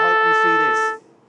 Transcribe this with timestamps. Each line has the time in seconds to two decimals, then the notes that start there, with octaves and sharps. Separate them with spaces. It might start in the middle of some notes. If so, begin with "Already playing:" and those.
Already playing: A4